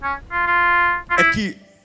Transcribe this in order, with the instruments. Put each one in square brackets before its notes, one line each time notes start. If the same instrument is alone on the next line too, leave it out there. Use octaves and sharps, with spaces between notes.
[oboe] C#4
F4
F4
F4
E4